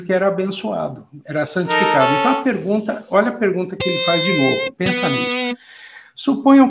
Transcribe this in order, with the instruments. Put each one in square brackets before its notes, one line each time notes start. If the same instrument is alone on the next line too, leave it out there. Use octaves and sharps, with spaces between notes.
[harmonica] D#4 A4 A#4
C#4 A4
[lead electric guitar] C5
B3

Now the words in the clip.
que era abençoado, era santificado. Então a pergunta, olha a pergunta que ele faz de novo, pensa nisso. Suponham